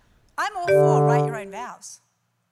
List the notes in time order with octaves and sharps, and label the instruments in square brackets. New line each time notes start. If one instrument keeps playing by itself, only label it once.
[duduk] D3 [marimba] G4 D5